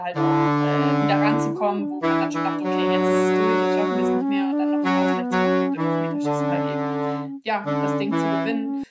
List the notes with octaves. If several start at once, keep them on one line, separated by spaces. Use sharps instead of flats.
D3 E4
D4
C#4
D4
E4
F#4
D4
E3 D4
E3
F#3
B3
C#4
D4
F#3 C#4
B3
F#3
C#4
E3 D4
D4
D3
C#4
C#4
D3 C#4
E3